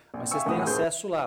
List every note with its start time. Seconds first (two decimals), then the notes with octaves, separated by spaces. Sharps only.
0.14 A#1
0.31 E5 F5 G5 G#5 C#6 E6
0.46 D#2 A2 E3 F#5 D#6
0.67 D#2 G#4 C5 G6